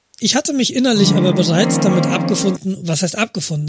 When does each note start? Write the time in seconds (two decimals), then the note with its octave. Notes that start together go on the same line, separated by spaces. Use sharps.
0.93 D3 D#3 F3 G3 G#3
1.51 D#3 F3 G3 A#3 C4 C#4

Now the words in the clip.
ich hatte mich innerlich aber bereits damit abgefunden, was heißt abgefunden?